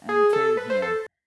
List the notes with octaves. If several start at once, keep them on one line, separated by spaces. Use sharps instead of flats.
G#4
A4
B4
C5
A4